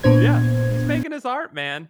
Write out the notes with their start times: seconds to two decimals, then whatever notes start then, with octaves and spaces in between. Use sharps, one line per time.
0.04 A#2 B3 D4 C5 G#6